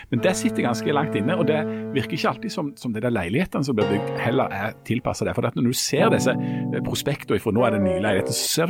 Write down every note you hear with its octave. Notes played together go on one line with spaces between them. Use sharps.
A2 A3
C#3 A#3 C4 A#4
B2 D3 F#3 B3 D4
G3
F#3
C2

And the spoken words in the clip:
Men det sitter ganske langt inne, og det virker ikke alltid som, som det der leilighetene som blir bygd, heller er tilpassa det. For når du ser disse eh, prospektene fra nå er det nye leiligheten, så ser